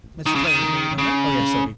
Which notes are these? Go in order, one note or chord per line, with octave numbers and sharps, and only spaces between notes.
D#3
C#3
D#3
C#3